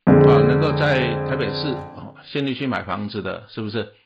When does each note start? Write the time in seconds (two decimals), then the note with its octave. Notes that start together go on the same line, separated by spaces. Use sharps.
0.07 F2 D3 G#3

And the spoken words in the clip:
啊，能够在台北市哦，先利区买房子的，是不是？